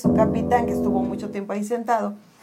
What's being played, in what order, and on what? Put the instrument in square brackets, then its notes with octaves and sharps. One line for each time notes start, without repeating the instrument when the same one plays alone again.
[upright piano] G1 E2